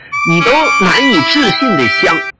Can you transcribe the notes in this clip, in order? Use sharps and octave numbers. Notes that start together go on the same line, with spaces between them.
D6
C#4
D6
B5
E4
G5
E5
G4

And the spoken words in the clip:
你都难以置信的相，